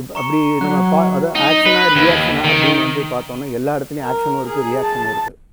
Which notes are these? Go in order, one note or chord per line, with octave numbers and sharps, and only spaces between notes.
A#5 C#6 C#7
F#3 C#6 F#6
D#4
B4
D#2
D#3
A#4
G#4
A5